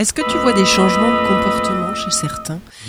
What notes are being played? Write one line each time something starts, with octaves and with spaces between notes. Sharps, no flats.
F2 A3 A#3 B4 D#5 E6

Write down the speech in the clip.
Est-ce que tu vois des changements de comportement chez certains?